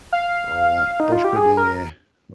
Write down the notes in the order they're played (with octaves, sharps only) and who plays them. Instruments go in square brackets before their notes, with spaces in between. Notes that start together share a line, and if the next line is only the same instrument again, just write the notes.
[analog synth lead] F5
D#4
F4
G4
G#4
A#4